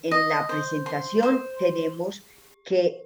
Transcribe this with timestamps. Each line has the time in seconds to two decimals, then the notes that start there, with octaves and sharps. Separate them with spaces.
0.11 D#5
0.49 C5
0.86 C6
1.23 C5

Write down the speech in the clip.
en, la presentación tenemos que,